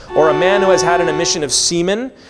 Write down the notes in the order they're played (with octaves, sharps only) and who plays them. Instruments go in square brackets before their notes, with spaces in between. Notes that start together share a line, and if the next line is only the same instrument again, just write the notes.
[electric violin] F#4 A5